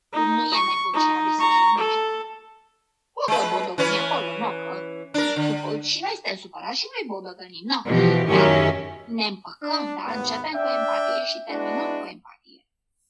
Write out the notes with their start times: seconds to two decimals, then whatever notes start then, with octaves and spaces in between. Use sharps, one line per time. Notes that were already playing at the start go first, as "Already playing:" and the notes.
0.14 D#4
0.54 C#6
0.94 D#4
1.39 A#5 C#6
1.78 A4
3.28 G#3 B4
3.78 E3 C#4 B4
5.14 D4 A#4
5.36 D3
7.88 B2 E3 F3 G4
8.28 F#2 A2 D#3 C#4 G4 E5
9.63 D4
10.06 D#2 G#2 B3
10.54 D4 D5 E5 G5
11.49 G#3 B3 D4 E4 F#4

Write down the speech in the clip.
nu e negociabil să jignești. Poți să bodogăni acolo, nu, că și noi suntem supărați și noi bodogănim, nu, dar ne împăcăm, da? Începem cu empatie și terminăm cu empatie.